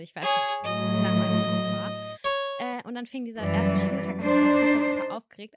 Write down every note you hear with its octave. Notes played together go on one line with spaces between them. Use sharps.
G#4 C#5
A2 F#3 D#5
C#5
F#2 E3 G3 D5
D4 D#4 C5